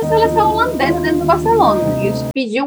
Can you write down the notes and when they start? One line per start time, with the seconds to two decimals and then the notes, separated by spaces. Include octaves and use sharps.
0.02 D#2 D#4
0.21 D3 F3
0.41 D#2 E4
0.62 D3 F3
0.81 D#2 F4
1.01 D3 F3
1.21 D#2
1.42 D3 F3
1.61 D2 D#4
1.81 C3 E3 G3
2.01 D2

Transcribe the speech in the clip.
a seleção holandesa dentro do Barcelona. Ele pediu